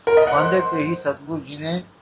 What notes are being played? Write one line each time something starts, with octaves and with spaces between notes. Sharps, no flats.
A#4
D#5
F#5
C5